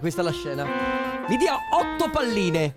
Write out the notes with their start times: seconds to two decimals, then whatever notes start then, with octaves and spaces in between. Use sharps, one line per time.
0.13 F4
0.64 B3 C4
1.26 A5
1.78 D#4
2.19 A#4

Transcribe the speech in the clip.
questa la scena. Mi dia otto palline.